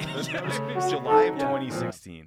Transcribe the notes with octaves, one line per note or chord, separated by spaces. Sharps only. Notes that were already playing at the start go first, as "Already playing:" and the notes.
Already playing: C3 D#3 F#3
C#3 A3 C#4
F#4
F#3 C4 D#4 F#4 A4
C#4
A#2 F3 C4